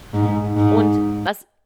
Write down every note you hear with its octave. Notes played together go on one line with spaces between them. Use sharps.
G#2
G#2